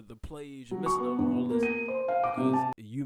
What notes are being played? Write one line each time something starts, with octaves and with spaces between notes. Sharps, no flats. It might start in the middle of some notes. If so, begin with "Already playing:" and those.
F#3
C#6
B3
E2
A#3
D#7
C5
F5
D6
C3
A5